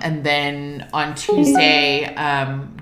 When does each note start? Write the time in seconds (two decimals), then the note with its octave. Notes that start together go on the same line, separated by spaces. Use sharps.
1.29 G#4
1.38 D4
1.46 C#4
1.55 F#5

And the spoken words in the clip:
and then on Tuesday, um,